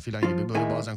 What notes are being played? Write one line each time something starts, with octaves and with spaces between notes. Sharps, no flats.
F3 F4
D#2 D#3 G#3 E4 G#5